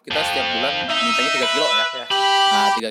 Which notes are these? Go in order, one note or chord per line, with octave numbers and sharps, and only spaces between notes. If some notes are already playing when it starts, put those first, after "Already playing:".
F2 F3
D#4 E5
B4
G4 B5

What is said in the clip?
kita setiap bulan mintanya 3 kilo ya. ya. Ah, 3